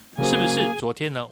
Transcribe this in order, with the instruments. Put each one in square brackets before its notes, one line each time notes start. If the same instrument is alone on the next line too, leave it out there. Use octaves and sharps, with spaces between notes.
[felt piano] C#3 F#3 C5 [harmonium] A#3 [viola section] G#4 G#5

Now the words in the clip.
是不是昨天呢？